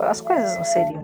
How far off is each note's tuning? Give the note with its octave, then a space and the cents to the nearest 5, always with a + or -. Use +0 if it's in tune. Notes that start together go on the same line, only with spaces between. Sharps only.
E5 +45